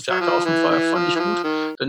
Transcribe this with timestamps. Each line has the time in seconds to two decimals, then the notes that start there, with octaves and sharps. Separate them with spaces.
0.10 F#3
0.21 F3
0.45 E3
0.70 E3
0.94 F3
1.15 E3
1.19 F3
1.44 D#3